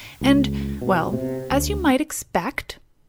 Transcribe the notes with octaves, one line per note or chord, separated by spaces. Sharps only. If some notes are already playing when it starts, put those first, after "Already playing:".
C#2
B2
C3
D2